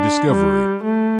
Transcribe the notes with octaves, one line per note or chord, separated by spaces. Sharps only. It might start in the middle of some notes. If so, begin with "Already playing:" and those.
Already playing: D4
G3
A3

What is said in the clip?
discovery.